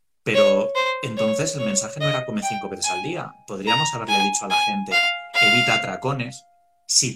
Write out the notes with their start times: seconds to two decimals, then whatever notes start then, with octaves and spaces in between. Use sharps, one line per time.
0.34 C#5
0.75 C5
1.17 C#5
1.59 C#5
2.01 D#5
2.42 G5
2.84 G#5
3.68 A#5
4.09 G#5
4.51 G#5
4.92 F5
5.35 F5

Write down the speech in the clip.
pero entonces el mensaje no era come cinco veces al día. Podríamos haberle dicho a la gente, evita atracones, si